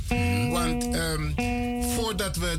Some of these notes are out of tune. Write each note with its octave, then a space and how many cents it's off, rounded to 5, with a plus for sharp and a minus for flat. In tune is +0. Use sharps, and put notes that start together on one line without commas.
B3 -40
B3 -30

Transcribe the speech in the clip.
Mhm. Mm -hmm. Want um, voordat we